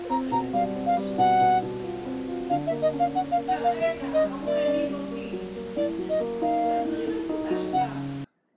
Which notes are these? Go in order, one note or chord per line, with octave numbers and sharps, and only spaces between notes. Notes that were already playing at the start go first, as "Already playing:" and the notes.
Already playing: F4
C4 A#5
B2 A#5
G3 F5
C4
F5
G3
B2 F#5
B2
B2
F4
C4
F4
D3 F5
E5
A#3
D#5
C#4
F5
C#4 F#5
F5
A#3
F#5
A#3 F5
A#3 E5
C#4
D#5
G3
A#3 D5
C#4
G3
A#3
F#3
A#3
A2 D5
F#3
D#5
A#3
D#4 F5
A#3
A2
A2
D#4
F#3
C#3 F#5
C#3